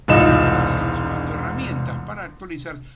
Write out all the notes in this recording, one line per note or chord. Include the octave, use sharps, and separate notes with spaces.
E1 C2 G#2 D#4 F4 E7